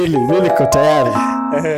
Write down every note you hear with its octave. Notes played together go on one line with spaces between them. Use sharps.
G4 G#5
B4 D5
E5 F5 G#5
D#5 C6
C6
A#3 C4 G#5 A#5 E6